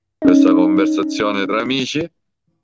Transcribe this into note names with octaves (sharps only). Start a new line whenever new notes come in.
C#4 D#4